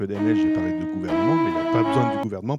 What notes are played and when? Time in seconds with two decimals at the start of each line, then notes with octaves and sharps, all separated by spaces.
0.15 D#4
1.08 E4
1.53 E4
1.85 C#4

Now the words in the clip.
le DNS, j'ai parlé de gouvernement, mais il n'y a pas besoin du gouvernement